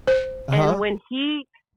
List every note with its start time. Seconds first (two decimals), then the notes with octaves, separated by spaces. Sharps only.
0.07 C5